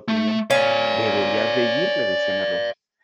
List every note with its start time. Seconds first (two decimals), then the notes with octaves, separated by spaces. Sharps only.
0.08 A3
0.51 C#4 D5 F5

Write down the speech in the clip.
opinión? Deberías de ir, le decían a Rosy.